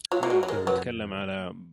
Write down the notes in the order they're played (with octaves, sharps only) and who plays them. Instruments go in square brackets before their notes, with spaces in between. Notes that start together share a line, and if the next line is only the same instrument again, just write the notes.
[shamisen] F#3 [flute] F4
[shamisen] A#3 [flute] F4
[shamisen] G#3 [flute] F#4
[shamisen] F#3
[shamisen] G#3 [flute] A#4
[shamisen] F#3 [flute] B4